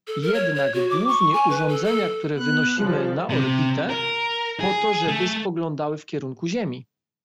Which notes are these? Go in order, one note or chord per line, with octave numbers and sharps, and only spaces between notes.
A4
A#4
C#5
C#5
F#4
D6
C#6
G#5
B4
A4
A4
B3 F#6
C#3 F3 G3 A4
C3
A#4
G#4
A3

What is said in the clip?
jednak głównie urządzenia, które wynosimy na orbitę, po to, żeby spoglądały w kierunku Ziemi.